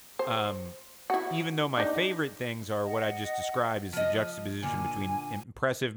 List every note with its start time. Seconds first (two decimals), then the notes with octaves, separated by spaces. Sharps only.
0.19 C5
1.10 E4 F#4
1.77 D4 D#4
2.84 D#5 F#5
3.93 F3 D#5
4.63 A#2 D3 G#5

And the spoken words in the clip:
um, even though my favorite things are what I just described, is the juxtaposition between impressive